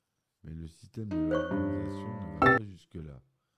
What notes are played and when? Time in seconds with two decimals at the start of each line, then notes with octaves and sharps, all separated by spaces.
1.11 D#4
1.31 C5 C#5 C#6
1.51 G2
2.42 C3 B4 G5 E6 A6